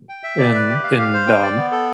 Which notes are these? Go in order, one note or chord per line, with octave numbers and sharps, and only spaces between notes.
G5
E5
D5
B4
G4
F5
F5
C5
G5
D5
B3
A4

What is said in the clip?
in in um